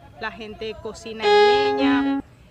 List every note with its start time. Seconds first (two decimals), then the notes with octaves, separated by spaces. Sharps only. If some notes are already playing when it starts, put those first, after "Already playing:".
1.22 G#4
1.79 C#4